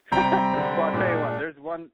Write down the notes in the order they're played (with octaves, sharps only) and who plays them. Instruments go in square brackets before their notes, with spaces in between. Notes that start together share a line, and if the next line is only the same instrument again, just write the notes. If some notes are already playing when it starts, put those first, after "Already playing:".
[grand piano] C3 G3 C4 G5 A#5
D3 G3 C4
A#2 G#3 D4